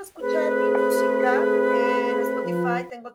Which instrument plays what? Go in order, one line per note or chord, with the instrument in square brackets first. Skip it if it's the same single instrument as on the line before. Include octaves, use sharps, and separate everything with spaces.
[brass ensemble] A3 C4 C5 [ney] G#4 [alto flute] B4
[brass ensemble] F3